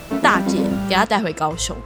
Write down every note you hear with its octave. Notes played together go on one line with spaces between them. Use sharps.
F#2 A3
E2
G#3
F2
G3
F2
F2
E2
F2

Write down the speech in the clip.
大姐给她带回高雄。